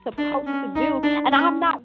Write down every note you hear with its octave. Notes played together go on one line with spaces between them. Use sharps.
D4
C#4
D#4
D4
C#4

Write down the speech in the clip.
supposed to do and I'm not